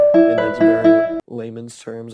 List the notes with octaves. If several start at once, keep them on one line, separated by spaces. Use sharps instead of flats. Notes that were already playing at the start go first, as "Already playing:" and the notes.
Already playing: D5
E4
B4
E4
E4